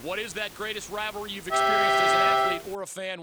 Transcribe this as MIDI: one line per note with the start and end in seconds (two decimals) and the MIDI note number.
1.52 2.54 67
1.52 2.54 76